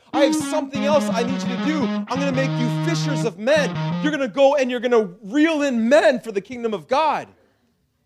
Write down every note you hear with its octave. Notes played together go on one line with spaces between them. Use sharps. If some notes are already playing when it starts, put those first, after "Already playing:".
D#4
C#4
G#3
G#3
F#3
F#3
F#3
G#3
F#3
G#3
F3
D#3
F3
D#3
F3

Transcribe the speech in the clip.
I have something else I need you to do. I'm going to make you fishers of men. You're going to go and you're going to reel in men for the kingdom of God.